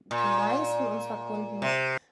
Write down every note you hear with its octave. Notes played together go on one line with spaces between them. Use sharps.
A#2
C3